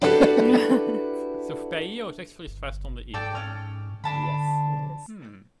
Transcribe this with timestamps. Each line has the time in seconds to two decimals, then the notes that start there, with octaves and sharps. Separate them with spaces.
0.02 D4 E4 F#4 G4 A4 B4
2.47 G1
3.14 G#2 A4 D5 G5
3.35 C#4 F6
4.04 D3 D4 A5 B5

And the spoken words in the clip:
correctly. So Peio is actually stressed on the E then. Yes, it mm-hmm. is. Hmm.